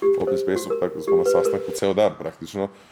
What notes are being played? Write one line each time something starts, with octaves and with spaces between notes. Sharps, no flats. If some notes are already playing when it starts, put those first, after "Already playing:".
G4
C5
F#4
A#4
G4
B4
A#4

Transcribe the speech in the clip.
open space-u, tako da smo na sastanku ceo dan praktično,